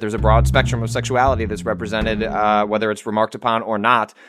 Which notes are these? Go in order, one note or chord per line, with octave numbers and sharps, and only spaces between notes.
C2
A#2
F2
G#3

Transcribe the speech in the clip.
there's a broad spectrum of sexuality that's represented, uh, whether it's remarked upon or not,